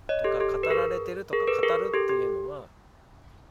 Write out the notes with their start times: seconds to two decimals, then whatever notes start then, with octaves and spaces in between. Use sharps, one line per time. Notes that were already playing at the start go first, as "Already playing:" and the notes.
0.09 C#5 D#5
0.24 G4 A4
0.40 G4 A4
0.63 B4
0.70 G#4 A#4
1.33 G#4 A#4
1.47 A4 B4
1.63 G#4 A#4
1.94 G4 A4
2.09 G4